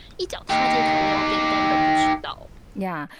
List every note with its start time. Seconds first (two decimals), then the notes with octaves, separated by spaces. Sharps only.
0.50 D#4 G4